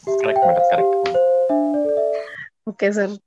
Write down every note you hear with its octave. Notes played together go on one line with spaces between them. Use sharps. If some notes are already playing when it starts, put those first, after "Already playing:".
G4 E5
E5
G5
C5 F5
F5
G4
C5
D4 E5
D5
A4 D5
E5